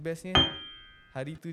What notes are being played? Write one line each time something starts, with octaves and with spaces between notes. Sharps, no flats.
G7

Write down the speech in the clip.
bestnya hari tu